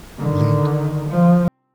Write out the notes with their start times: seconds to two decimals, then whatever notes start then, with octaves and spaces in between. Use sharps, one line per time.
0.19 D3 D#3
1.09 F3